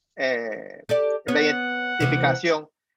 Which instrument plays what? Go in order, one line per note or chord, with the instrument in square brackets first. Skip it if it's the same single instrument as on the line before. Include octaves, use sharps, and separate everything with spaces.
[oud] G4 A4 D5
[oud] B3 C#5 [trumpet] F#5
[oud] D2 C3 E3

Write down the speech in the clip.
eh, la identificación.